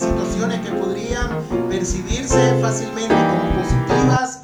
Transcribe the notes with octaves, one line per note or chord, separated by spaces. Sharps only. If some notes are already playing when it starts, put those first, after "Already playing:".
Already playing: C3 F3 A3 C4 F4
B3
F#3
G#3 C4 F4
E3
D3
D#3
B2 F3 F#3 A#3 C#4 F4
E3
D#3
D3
C3 G#3 C4 F4 A4 C5
E3 G3 A#3 D#4 G4
C#3
B2
C3 D#3 G3 B3 D#4 G#4
C3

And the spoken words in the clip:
situaciones que podrían percibirse fácilmente como positivas